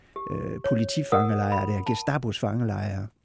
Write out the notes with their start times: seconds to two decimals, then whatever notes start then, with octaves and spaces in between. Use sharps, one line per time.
0.16 G4
0.64 C#5
1.12 A#4 F#5 D#6
1.52 B5
1.86 A5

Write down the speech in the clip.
øh, politifangelejre, der Gestapos fangelejre.